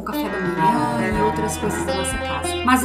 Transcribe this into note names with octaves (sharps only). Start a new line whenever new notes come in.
D4
B2
D#3
D3
F#3
D#3
D#3
B3
E2
C4
C4
F4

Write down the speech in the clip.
o café da manhã e outras coisas da nossa casa. Mas